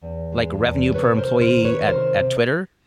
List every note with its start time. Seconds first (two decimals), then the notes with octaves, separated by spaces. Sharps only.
0.01 E2
0.32 G#3
0.64 E2
0.94 C3 B4 C#5
1.18 A#4 C5
1.26 D#3
1.41 A#4 C5
1.58 D#3
1.65 B4 C#5
1.88 C3 A#4 C5
2.20 C3